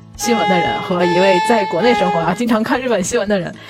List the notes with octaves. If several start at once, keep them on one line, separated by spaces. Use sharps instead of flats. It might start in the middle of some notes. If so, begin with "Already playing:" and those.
G#4
A4
G#4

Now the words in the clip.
新闻的人，和一位在国内生活啊经常看日本新闻的人，